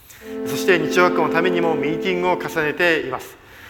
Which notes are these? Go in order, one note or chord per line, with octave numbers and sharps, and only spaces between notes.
A3 C4